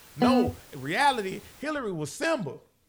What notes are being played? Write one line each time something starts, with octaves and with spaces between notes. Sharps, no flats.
B3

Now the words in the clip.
No, in reality, Hillary was Simba.